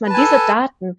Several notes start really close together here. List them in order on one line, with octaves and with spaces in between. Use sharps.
B4 A5 G#5 A4